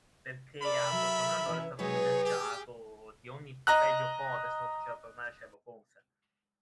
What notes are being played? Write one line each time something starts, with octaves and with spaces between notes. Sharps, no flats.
A4 A#4 D5 B5
F#3 E5
E3 C#4
F#3 G#3 D#4 G#4 B4 C#5
G4
D#5 A#5 F#6